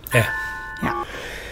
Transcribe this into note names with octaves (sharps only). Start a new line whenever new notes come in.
A5 A#5 C6 F#6 G#6 A6
F4 G#5 C#6 D6